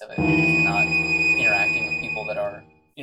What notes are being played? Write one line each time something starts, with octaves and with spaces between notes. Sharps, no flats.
D#2 E3 D#7